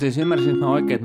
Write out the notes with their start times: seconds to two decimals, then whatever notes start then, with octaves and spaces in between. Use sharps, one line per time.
0.22 F4
0.38 C#4
0.55 F4
0.72 G#3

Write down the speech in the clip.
siis ymmärsinkö mä oikein, että